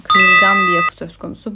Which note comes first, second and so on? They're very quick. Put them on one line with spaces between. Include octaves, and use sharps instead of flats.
D#6 B6 E7